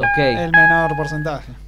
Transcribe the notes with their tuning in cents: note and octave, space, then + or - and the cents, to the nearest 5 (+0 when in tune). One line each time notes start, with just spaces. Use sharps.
G#5 -45
G#5 +0